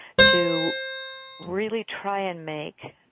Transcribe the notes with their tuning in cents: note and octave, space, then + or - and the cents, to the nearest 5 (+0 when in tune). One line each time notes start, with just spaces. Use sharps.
C5 +20